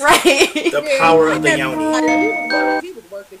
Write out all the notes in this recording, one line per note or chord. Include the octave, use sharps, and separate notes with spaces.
D#2
D#4
F5 C#7
D#4 G4 B4 G6